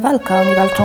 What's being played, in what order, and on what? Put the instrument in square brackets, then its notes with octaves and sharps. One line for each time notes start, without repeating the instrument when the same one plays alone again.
[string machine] C#5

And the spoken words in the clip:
walka. Oni walczą